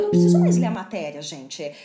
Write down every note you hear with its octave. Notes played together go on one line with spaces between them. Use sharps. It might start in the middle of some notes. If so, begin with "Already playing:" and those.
Already playing: G#4
F3